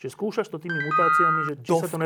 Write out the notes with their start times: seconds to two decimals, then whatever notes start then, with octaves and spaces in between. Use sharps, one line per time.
0.70 G6
0.80 B6
0.91 D#6
1.02 F6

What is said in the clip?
Čiže skúšaš to tými mutáciami, že či sa to Dovtedy.